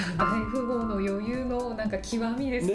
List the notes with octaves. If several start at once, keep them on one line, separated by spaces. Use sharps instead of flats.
C6 D6 E6 F6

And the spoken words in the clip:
なんか大富豪の余裕のなんか極みですね。